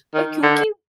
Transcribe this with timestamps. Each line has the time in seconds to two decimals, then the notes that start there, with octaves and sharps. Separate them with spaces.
0.14 D#3
0.43 D3